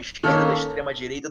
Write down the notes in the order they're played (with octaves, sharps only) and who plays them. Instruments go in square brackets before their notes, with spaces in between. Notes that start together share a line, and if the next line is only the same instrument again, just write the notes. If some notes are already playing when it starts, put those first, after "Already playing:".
[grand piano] D#3 A#3 C#4 A4